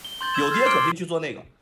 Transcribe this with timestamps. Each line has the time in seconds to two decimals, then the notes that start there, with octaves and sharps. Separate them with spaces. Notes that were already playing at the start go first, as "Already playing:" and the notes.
0.05 G7
0.21 C6 G6 A6 G7
0.34 E6 G#6 E7
0.50 C6 F6 A6 C7
0.66 C6 D6 F6 D7 G7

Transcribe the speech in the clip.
有爹可拼去做那个。